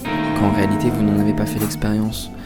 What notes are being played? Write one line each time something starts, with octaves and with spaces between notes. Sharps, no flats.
D#3 A3 A#3 D#4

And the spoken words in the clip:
qu'en réalité vous n'en avez pas fait l'expérience.